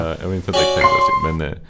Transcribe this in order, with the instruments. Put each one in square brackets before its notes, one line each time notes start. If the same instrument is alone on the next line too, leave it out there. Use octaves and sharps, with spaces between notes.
[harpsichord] C#4 F#4 D5
[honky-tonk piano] C6 C7